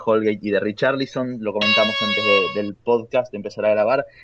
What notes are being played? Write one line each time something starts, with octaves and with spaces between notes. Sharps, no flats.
C#5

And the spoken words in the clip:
Holgate y de Richarlison. Lo comentamos antes del podcast, de empezar a grabar.